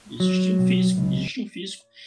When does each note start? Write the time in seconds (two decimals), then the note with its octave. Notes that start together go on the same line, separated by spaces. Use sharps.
0.20 F#3
0.59 B1
0.98 C#2